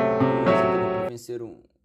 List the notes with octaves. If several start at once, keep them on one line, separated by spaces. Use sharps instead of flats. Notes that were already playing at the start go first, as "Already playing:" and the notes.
Already playing: C3 F#3 A3
C3
F#3 C#5 E5